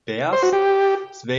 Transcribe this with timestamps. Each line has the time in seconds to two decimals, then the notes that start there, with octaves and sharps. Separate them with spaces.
0.33 C5
0.43 F#4
0.53 G4